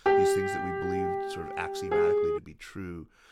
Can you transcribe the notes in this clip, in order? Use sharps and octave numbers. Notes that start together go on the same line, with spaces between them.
G4
G#4